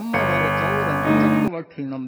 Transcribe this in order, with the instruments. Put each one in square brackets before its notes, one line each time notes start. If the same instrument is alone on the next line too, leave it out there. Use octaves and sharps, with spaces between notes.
[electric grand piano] G1 C#7
[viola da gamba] D3 A3 D#4